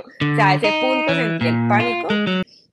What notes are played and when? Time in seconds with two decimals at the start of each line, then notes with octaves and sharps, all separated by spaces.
0.21 D3
0.64 D#4
1.09 E3
1.41 A#2
1.80 F4
2.10 G#3
2.27 F#3